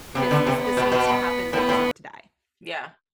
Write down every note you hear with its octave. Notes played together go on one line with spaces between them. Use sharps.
C3 B3
D3
C3
B3
B2
B2
B3
A2 B3
A2